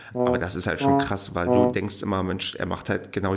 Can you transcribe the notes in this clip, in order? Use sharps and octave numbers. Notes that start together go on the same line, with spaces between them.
B2
C#3
B2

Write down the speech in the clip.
Aber das ist halt schon krass, weil du denkst immer, Mensch, er macht halt genau